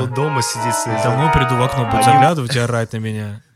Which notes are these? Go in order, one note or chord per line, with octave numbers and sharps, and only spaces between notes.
G#4 A#4 C5
D4 D#4 B4 E5 A5 A#5
A3 C4 D5
E4 A#4 F#5 A#5 D#6
A#3 C#4 C#5 D5 A#5 B5
C4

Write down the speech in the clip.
до- дома сидеть. И за- Домой приду в окно, буду Они- заглядывать и орать на меня.